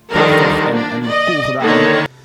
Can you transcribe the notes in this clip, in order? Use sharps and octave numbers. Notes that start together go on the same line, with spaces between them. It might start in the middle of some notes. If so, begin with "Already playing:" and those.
D3 D#3 F3 G3 D4 A#4
A#3 D4
D5 D#5
D3 D#3 A#3 C#5